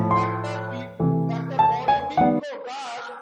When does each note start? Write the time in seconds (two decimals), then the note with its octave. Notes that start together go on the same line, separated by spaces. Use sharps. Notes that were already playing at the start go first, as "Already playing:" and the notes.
Already playing: A2 F3 A3
0.11 C6
1.00 C3 E3 A3
1.59 A5
1.88 G#5
2.17 D#3 F#5
2.20 G3 B3